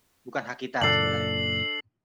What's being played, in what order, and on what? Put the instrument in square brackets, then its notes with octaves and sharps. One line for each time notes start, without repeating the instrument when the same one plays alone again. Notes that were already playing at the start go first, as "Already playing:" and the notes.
[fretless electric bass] F#1 A#2 [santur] D4 A4 [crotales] C7 F#7